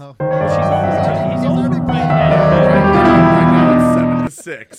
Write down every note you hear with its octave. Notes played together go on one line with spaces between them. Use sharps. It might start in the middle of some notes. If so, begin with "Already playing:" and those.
D#3 C5
C#5
G2 D5
D#5
F#3 G5
F#5
G#1 E5
D#5
F#3 E5
B2
E2
E2
D#3 F#5
F5
D#2 E5
D#5
F#3 D5
C#5
E1 C5
C#5
G3
G4
B2 F4
E4
E2
E2
B2 D#4
D4